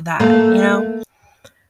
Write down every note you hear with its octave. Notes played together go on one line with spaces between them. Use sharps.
A3 A#3